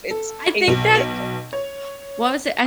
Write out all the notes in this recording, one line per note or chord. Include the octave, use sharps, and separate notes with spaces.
A4
B1
C#5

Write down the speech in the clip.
It's I think that- thick- What was it? I